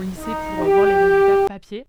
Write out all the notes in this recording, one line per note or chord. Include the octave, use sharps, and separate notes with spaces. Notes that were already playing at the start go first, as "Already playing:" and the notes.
D#4
G4